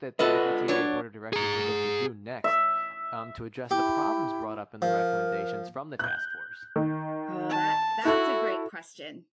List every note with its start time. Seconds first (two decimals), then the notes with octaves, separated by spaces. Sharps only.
0.19 B3 F4 A4 B4 D#5 F#5
0.68 F#3 D4 C#5
1.33 G#4 A#5
2.44 E5
3.71 E4 G4
4.82 F3 A#4
5.99 F#6 G6
6.76 D#3
7.50 A5
8.05 E4 F#4 A4